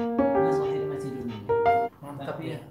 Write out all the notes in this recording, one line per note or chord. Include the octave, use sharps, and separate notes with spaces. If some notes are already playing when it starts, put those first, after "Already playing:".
Already playing: A#3
C#4
G4
A#4
F5